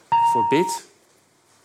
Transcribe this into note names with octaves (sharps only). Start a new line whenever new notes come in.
A#5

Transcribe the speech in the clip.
voor bidt?